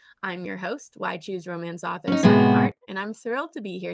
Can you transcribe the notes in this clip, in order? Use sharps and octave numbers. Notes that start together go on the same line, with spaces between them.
C#4 D#4
A2 C3 G#3 B3 F#4